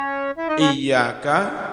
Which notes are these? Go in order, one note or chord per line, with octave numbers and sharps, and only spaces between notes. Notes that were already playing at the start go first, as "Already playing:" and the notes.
Already playing: C#4 C#5
E4 E5
D#4 D#5
C#4 C#5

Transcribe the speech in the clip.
iyyaka